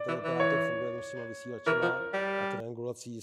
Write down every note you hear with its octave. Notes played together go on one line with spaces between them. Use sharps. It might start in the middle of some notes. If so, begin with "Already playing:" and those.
Already playing: D5
E3
E3
C#5
E3 A#4
F3
G3